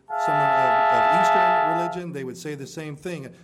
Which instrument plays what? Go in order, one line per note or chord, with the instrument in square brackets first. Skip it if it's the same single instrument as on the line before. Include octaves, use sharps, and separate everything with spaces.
[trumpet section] G#4 E5 F5 A5